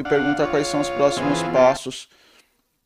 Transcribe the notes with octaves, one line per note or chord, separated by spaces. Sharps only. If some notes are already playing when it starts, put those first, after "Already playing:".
D4 F5 F#5
F4 C#5
E3 B3 C4 F4 G#4
F5 G5 A5